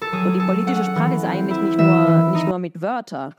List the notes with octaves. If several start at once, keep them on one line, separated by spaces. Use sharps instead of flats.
A4
F#3 G#4
C#4 A4
C#4 F#5
E3
C4
E4
E3 E5
E3
D#4